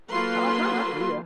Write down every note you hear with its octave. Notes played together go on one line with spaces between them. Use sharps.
F#3 A#3 F4 A4 B4 C6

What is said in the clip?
Oh selamat. Iya.